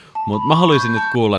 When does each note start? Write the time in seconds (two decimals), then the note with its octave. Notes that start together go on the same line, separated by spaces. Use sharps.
0.15 A5
0.33 B5
0.53 C#6
0.72 G6
0.97 A5